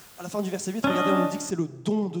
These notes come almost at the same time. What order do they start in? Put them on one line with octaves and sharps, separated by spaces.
C#4 D4 D#5